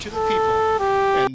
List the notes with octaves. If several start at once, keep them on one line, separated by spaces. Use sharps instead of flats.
A4
G4